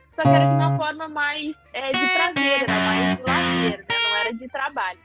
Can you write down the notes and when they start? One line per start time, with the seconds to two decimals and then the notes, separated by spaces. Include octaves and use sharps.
0.25 C#3
1.94 F#4
2.37 C#4
2.68 F#2
3.27 F2
3.90 A#4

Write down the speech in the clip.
Só que era de uma forma mais é, de prazer, era mais de lazer, né? Não era de trabalho.